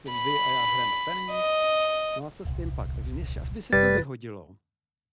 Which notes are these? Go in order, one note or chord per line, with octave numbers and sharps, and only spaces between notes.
B5
D#5
D#1 C2
F#1 C3 G3 B4 A6